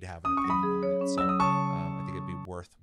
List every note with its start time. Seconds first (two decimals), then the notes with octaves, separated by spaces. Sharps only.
0.25 C#4 D#6
0.37 C#6
0.44 F#3
0.50 B5 D#6
0.63 G#4
0.83 C#5
1.01 C#4
1.18 F#3 E6
1.29 D#6
1.40 C#3 A5 C#6